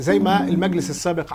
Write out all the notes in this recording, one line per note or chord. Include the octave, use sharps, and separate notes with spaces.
D4
G#3
F#3
C#4
F#3